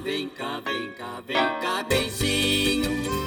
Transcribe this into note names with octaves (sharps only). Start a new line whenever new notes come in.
C#5
D#3 A#3 C#5 E5 G5